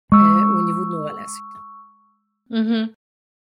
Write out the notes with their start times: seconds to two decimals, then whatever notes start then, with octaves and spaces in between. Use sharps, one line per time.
0.12 G#3 C#6 E6